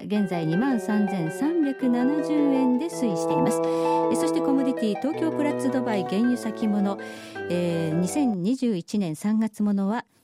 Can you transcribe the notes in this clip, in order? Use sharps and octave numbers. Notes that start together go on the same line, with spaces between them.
F#3 G4
G5
G4
D#5
G4
G5
G4
D#5
G4
E3 B4
G4
D#5
A4
A5
A4
E3 E5
A4
A5
E4
E5
A5
A4
E4
E5
E4
D#5
G5
B2 A4
E4
D#5
F#4
F#5
F#4
A2 C5
F#4
F#5
E4
C5
E4
G2 G4
E4
C5
E4
F#5